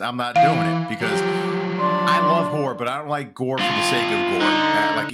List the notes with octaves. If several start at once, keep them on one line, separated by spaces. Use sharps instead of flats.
E3 F5
F3 F#3 G4
D4 C6
G2 F4
D3 D#4